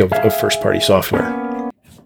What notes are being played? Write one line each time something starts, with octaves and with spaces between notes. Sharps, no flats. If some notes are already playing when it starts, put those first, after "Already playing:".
G#4 E5 F5
A#3 B3 C#4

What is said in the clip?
of, of first party software.